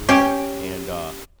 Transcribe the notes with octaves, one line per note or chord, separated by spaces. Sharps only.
C#4 G4